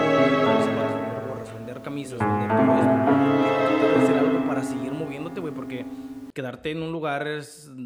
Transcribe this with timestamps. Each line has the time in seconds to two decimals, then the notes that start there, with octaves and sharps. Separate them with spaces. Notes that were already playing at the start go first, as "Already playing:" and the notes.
Already playing: D#3 C#4 G#4 C#5 E5
0.18 C3
0.46 A2
2.20 G#2
2.50 A2
2.59 C3
2.68 A2
2.79 C3
3.07 C#3 D#4 A4 C5 E5
3.95 C3